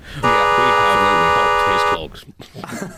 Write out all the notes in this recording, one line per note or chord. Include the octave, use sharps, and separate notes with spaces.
G#4 B4 D5 A#5